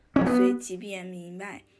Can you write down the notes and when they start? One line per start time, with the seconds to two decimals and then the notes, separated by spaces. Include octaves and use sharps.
0.16 C#4
0.21 F#3
0.26 B3